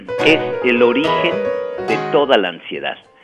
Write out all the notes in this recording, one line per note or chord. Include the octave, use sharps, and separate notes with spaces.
B4
B2 G#3 D#4 F#4 C#5
B4
A#4
G#4
B4
A#4
E3 B3 E4 G#4 D#5
C#5
B4
C#5
F#4
D#3 G#3 C#4 F#4 G#4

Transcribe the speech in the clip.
es el origen de toda la ansiedad.